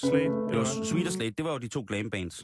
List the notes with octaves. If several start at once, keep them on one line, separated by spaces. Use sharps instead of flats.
C#3 B4
A3
A3
A3
F#3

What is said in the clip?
Slade, Det eller var? Sweet og Slade, det var jo de to glam bands.